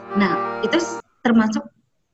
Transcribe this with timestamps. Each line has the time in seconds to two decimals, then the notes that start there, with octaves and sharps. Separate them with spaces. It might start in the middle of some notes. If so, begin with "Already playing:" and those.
Already playing: A#2 G3
0.10 G4
0.27 G4
0.44 A#4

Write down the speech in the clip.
Nah itu termasuk